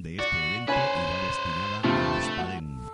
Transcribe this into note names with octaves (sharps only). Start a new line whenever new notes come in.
F#4 D5
C#4 B4 C5 G#5 B5
G2 C3 F3 A3
F#4